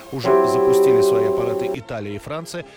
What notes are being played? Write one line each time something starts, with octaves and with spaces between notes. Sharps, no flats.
F#3 C4 E4 G4